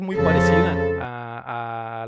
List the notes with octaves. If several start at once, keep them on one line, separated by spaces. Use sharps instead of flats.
F2 C#3 F3 A4